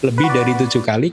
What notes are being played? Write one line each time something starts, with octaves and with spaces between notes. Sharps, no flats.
B4
F#4
D5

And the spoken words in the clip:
lebih dari tujuh kali.